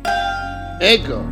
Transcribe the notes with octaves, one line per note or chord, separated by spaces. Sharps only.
F5 G5